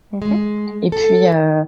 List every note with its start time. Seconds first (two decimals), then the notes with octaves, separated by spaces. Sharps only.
0.22 G#3
0.92 A4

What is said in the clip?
Mmh et puis